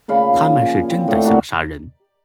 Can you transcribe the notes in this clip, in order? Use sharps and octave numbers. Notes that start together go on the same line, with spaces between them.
A#2 C#3 F5 B5
F3
G#5
C4
A2 D3 A3
C3 A#3 D4 F#4